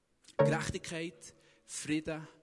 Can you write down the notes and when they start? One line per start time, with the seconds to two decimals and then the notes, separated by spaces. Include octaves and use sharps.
0.39 D3 A3 A#4 C#5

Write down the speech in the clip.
Gerechtigkeit, Friede